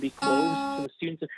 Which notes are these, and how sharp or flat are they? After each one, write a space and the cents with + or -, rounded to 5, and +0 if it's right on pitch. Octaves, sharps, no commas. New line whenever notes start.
C#4 +0 A5 -45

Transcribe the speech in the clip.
be close to the students.